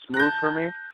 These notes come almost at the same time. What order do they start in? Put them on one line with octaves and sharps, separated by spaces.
F#6 A#6 G6 A5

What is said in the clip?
smooth for me.